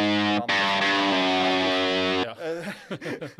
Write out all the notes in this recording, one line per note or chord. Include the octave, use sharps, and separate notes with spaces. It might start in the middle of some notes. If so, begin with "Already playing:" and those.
Already playing: G#2
G2
G2
F#2